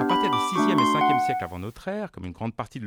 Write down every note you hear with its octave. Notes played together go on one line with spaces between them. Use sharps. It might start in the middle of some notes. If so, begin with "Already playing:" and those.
Already playing: B3 D4 G4
B5
D6
A3 D4 F#4 C#6
C6
F#5